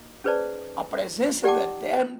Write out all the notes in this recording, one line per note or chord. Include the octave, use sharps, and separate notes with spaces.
C#4 G#4 B4 C5 D5 A5
G4 D5 F#5 G5 A5 D6